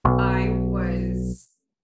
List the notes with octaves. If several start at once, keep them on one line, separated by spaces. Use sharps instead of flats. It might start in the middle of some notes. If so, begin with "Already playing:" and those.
B1